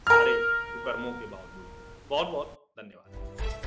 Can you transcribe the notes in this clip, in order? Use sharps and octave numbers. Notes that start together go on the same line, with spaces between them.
A#4 F6